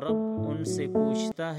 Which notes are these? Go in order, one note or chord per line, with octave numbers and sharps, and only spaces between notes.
A3
A2
F#3
A3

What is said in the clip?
رب ان سے پوچھتا